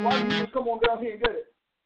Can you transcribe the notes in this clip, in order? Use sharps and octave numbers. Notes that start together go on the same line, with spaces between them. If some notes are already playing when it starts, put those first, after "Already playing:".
Already playing: G#3
F3
E3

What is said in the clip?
Why don't you just come on down here and get it?